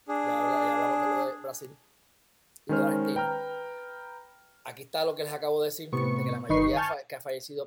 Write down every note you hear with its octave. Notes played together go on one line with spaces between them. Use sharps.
D4 G#4
D#3 G#3 C#4 C5 F6
B4 G5 A#5 F6
A2 C3 B3 C#6 C#7
G1 D#3 D#4 B4 C#6 C7
G#5 A5 C#6 F6 G6